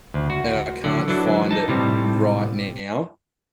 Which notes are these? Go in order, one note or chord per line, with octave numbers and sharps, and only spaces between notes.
D2
F#4
D3 F#3 D5
E3 F#3 D4
D#4 A5
A2 C3 G3